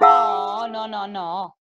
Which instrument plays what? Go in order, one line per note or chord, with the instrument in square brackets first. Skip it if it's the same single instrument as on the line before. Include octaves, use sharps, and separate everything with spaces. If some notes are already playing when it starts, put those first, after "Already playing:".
[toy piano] E4 G#4 F5 F#5 A5 E6